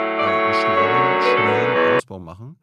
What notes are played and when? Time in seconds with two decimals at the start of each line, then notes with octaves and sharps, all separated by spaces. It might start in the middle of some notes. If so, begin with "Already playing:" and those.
Already playing: A2 F#3 A3
0.19 D5
0.26 C#5
0.75 F#2 D3 F#3 A3
1.24 B4
1.34 A4
1.46 B4
1.74 E2 B2 F#3